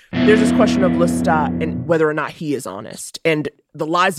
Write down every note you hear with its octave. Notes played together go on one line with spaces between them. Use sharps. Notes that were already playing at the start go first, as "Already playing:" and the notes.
F2 B2 E4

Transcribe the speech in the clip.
there's this question of Lestat and whether or not he is honest and the lies